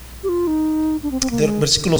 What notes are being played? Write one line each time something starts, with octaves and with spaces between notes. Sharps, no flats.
G4
F4
D#4
D4
C4
C4
A#3
G#3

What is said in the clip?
Versículo